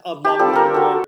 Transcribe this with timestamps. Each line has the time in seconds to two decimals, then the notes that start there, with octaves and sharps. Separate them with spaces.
0.25 G4 A5
0.39 G3 C4 F4 A4
0.53 A4 A#4
0.74 F#4 A4